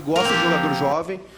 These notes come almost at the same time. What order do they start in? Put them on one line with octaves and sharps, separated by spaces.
A#4 A#3 C4 G4 F3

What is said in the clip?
gosta de jogador jovem,